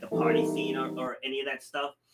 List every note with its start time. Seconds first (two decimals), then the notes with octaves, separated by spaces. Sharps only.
0.11 E3 G3 A3 B3 D#4
0.20 A#3
0.30 A3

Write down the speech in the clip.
the party scene or, or any of that stuff.